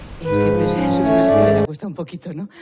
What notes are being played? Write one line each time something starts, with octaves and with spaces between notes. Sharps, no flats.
G#2 B4
F3
C#4
A3 C#5
G#2 D5